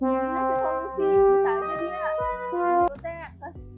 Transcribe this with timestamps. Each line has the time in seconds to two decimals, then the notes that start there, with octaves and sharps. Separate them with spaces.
0.01 C4
0.97 G4
1.62 D#5
2.18 B4
2.52 F4